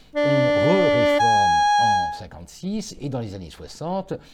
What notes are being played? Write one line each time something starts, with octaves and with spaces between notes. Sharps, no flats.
D4
G#5